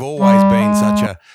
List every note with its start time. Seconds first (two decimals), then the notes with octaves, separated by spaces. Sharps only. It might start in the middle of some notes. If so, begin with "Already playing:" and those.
0.20 G3
0.62 G#3